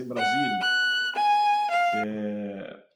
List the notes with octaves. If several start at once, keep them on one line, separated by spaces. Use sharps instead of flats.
F#5
F#6
G#5
F5